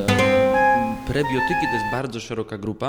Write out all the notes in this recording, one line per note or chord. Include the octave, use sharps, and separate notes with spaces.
B3
C4
G#5
A#5
A5
G#5
A5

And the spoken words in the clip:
E, prebiotyki to jest bardzo szeroka grupa.